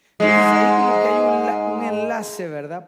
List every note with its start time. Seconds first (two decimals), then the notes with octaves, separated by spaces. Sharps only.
0.20 G#2 G#3